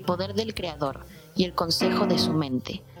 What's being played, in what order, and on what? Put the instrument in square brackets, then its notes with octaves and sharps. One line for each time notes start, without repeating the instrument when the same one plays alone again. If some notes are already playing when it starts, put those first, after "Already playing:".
[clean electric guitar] A#2 F#3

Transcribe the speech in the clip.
poder del Creador y el consejo de su mente,